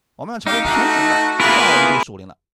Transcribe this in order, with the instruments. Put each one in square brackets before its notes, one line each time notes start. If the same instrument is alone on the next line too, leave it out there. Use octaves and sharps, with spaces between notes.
[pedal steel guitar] D#4 [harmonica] G4 F5
[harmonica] A3 F#4
[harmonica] A#3 G#4 B4 [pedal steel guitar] B3 E4 F4